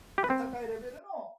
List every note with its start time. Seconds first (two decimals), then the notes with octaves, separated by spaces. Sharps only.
0.18 G4
0.24 B4
0.30 C4